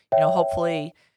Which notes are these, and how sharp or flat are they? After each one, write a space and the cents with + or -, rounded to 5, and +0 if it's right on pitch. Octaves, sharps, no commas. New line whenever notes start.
C#5 +5 E5 +0 G5 +0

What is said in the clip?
You know, hopefully